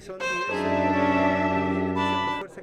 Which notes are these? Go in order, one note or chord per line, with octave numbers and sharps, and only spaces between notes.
C5
F#2 D4 D#4 G#4 E5 A5
C#4
G4
D4 A5 B5